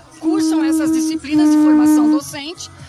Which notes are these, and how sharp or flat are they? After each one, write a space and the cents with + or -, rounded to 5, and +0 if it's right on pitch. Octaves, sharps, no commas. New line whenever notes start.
D#4 +35
D#4 -45